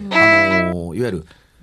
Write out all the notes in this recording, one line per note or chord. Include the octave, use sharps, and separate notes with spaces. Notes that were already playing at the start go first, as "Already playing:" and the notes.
E4